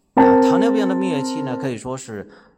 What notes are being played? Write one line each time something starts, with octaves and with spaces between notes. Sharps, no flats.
C4 A#4 A5